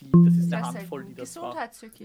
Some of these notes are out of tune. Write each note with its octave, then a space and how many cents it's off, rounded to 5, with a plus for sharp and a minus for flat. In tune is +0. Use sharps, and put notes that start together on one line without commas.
F3 -30